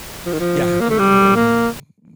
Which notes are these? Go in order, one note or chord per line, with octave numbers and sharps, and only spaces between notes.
F3
D#3
F3
A#3
A3
G3
A#3